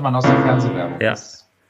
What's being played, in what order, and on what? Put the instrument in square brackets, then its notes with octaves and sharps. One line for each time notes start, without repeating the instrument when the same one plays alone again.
[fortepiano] C#2 A2 C3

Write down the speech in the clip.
man aus der Fernsehwerbung. Ja. Das,